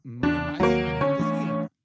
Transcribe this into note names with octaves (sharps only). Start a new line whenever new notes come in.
E2 D4
D#2 F#3 A#3
D3 C#4
E3 A3 D4